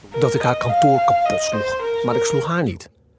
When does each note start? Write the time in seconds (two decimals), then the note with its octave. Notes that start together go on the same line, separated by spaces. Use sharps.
0.13 A#4
0.41 D#5
0.69 F5
0.97 F5
1.25 D#5
1.53 C5
1.82 A#4
2.10 A#4